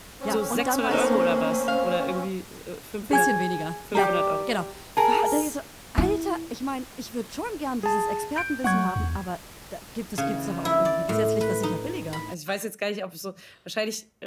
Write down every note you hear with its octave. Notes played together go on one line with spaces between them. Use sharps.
C4 C#4
A#3 B3 D#4 A4 C5
F5
G#4 G#5 G#6
G3 G4 G5 A#5
G#4 A#4 A5
E4
G#4 A5
G6 D7
F#3 F#5 C#6 G#6
E2
C#3
E4
D5
A2
B4
D#4
B5